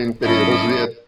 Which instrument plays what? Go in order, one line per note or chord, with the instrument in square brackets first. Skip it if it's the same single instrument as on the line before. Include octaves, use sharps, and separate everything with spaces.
[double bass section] G#1 C#3 F#3 [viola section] C#4 D4 D#5 [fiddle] E4 A4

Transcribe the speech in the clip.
jim tedy rozvíjet